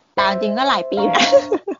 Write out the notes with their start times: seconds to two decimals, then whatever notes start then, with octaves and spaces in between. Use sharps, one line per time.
0.17 C5 E5
0.97 D4 F5 A#5 C#6